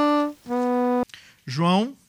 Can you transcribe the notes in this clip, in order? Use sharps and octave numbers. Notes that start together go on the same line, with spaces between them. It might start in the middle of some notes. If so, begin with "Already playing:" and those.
Already playing: D4
B3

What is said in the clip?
João,